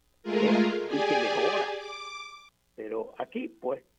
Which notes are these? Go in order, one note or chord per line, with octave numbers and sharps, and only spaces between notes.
G#3 A3 F4 G#4 A#4
G4 G#4 D5 G#5
D6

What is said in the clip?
¿eh? Y se mejora. Pero aquí, pues,